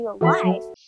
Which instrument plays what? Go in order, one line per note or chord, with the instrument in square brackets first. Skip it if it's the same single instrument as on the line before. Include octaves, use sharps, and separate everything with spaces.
[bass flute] E3 [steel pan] F#4 A4 E5 B5
[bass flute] F#3